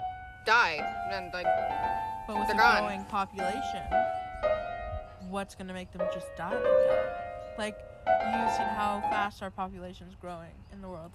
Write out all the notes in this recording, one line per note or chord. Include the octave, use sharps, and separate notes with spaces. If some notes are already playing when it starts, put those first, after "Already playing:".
Already playing: F#5
F5 G5
E5 F#5
F5 G5
G5 A5
G5 A5
G5 A5
F#5 G#5
F5 G5
E5 F#5
D#5 F5
C#5 D#5
B4 C#5
C5 D5
D#5 F5
E5 F#5
F5 G5
G5 A5
A#5
G5 A5
G5 A5
G#5
F5 G5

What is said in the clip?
die. Then like But with a growing population, what's going to make them just die like that? Like, you've seen how fast our population is growing in the world.